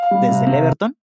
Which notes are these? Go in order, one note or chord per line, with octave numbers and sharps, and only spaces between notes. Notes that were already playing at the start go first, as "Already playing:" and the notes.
Already playing: F5
G3
C3
C3